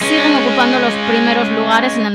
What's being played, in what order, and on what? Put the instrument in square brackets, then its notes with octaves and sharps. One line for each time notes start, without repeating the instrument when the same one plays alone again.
[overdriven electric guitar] G#3 C#4